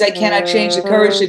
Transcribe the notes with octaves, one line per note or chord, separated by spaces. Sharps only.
F3
G3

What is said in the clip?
I cannot change, the courage to